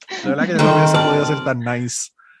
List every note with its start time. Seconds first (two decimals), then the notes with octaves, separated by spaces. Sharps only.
0.24 G3
0.59 D#3 C4 A4 G5
0.94 G#2 D5 A5 F6